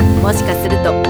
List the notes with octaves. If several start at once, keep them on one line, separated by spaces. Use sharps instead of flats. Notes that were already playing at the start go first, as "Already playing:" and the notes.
Already playing: G#2 G#3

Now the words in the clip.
もしかすると